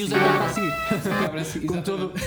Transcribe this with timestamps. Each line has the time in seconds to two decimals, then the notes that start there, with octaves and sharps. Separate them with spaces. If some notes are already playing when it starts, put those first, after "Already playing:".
0.14 D3 F#3 G3 C#4 F#4 G4
0.41 C3 E3
0.56 E5
1.11 G#3 C4 D5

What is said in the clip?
o Sim. Zé Cabra a seguir. Cabra a seguir, com, todo,